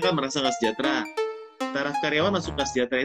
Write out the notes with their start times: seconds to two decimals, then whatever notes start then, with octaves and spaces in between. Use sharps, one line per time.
0.02 A#4
0.45 F5
0.64 A5
0.84 D#4
1.05 D7
1.17 A4
1.60 C4
1.94 G#5
2.20 G#2
2.44 D2
2.59 G#5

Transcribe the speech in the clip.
kan merasa nggak sejahtera. Taraf karyawan masuk ke sejahtera